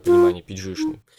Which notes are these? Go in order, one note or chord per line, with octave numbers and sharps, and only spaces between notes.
F4
D#4